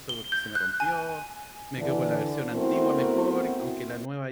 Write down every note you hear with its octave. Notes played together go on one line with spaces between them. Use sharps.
G7
G6
F#6
G#5
D3 E3
A3 B3 C4 E4 F#4 A#4